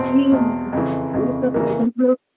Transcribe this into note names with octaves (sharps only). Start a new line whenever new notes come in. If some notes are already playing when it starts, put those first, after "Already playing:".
Already playing: E2 B2 C4
E2 B2
F2 C#3 E3
F2 C#3 E3
F2 C#3 E3 A#3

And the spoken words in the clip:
aquí, en Galicia, por exemplo,